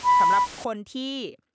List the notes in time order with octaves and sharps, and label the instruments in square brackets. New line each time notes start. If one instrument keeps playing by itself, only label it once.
[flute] B5